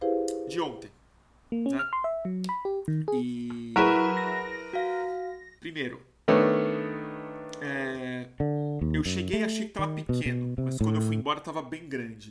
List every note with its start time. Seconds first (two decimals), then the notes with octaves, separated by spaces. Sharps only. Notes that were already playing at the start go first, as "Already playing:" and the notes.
0.01 E4 G4 G#4 B4 C5 F5
1.52 A#3
1.66 C#4
1.79 F6
1.93 C6
2.04 E5
2.25 F#3
2.49 B5
2.65 G4
2.88 D#3
3.08 G#4
3.76 F#3 E4 G#4 A#4 B4 F#5 B5
4.17 A#6
4.73 F#4 F5
6.28 D#3 A3 B3 D4 C#5
8.40 D3
8.81 D#2
9.06 F#2
9.33 A3
9.79 D#3
10.09 B2
10.26 B2
10.58 C3
10.81 A2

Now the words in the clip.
de ontem, né? E primeiro, é, eu cheguei e achei que estava pequeno, mas quando eu fui embora estava bem grande.